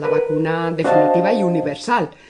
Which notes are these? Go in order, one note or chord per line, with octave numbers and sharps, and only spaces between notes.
A#4 B4
D4 F#4 C5 D#5 F5 A5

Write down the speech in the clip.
la vacuna definitiva y universal,